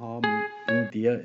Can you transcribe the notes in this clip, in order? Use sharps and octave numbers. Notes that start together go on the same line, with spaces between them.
G#4
C#5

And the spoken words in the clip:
haben, in der